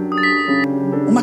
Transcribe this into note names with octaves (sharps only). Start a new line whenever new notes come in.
D#6
A6
B6